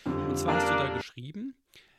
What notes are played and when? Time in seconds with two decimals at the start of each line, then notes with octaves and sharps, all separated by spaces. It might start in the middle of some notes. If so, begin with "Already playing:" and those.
0.06 F2 D3 G3
0.47 A#3 D4